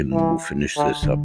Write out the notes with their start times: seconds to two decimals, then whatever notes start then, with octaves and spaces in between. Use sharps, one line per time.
0.13 E3
0.77 D3